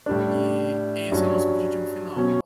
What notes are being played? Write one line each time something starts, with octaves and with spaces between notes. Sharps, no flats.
A2 G3 D4
G2 F#3 C#4
B2 F#3 C#4